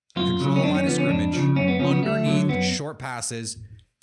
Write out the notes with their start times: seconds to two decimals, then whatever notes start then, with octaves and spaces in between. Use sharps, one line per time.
0.16 F#2 F4
0.40 C#3 F#3
0.56 C#4
0.63 F#2 D4
0.75 C#4
0.86 D3 F3 B3
0.98 C#4
1.09 F2 D4
1.33 C#3 F3
1.56 F#2 C#4
1.68 B3
1.79 C#3 F3 C#4
1.91 B3
2.03 D2 A3
2.26 D3 F#3
2.49 F#2 B3